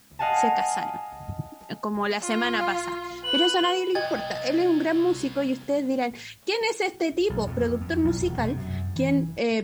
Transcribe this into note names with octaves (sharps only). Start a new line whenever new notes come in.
D#5 F5 F#5 G#5 A5
F4
B4 F#7
C2 D#5 G5 G#6 A6
B1
F2
F2
B1
E1
C3
F#2
E3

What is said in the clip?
Se casaron. Como la semana pasada. Pero eso a nadie le importa. Él es un gran músico y ustedes dirán, ¿quién es este tipo? Productor musical, quien eh,